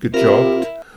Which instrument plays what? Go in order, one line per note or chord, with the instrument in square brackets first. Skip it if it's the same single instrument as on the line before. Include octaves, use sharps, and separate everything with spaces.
[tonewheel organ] C4 F4 [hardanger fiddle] E4 [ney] G4 [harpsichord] A#4